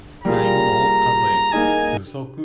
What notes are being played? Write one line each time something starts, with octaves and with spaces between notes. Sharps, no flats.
G3 A#3 F4 G#4 A#5
A#3 D#4 G#4 G#5